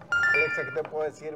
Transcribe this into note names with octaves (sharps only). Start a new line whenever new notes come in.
F6
A6
D7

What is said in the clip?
Alexa, ¿qué te puedo decir?